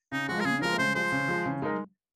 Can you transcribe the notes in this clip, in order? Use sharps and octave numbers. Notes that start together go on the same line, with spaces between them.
C#3 D#4
F3 G#3 F#4
A#4
C#3 G#4
F3 G#3 A#4
C#3 C5
F3 G#3 C5
C#3
F3 G#3
C#3
G#3 D#4 A#4